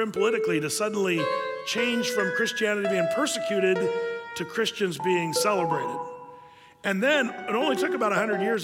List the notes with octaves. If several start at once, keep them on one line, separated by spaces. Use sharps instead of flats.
A4
C5 C#5
B4
G#6
E5
A#4
A5
B4
G#5
B5
G4
F#5
F#5
G4
F#4
D#5
G4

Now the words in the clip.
him politically to suddenly change from Christianity being persecuted to Christians being celebrated. And then it only took about 100 years